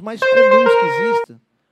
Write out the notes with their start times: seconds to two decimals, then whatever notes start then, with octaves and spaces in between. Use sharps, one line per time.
0.22 C5
0.36 C5
0.51 C5
0.66 A#4